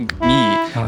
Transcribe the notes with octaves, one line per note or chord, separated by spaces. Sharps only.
E4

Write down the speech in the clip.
に、はい。